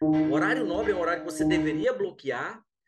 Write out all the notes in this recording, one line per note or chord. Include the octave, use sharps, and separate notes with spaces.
D#3
D#3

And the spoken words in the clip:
o horário nobre é um horário que você deveria bloquear